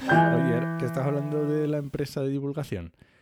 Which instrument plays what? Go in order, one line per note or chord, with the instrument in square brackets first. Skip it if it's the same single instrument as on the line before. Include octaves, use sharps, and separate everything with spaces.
[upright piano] E3 G6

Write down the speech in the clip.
Oye, que estás hablando de la empresa de divulgación.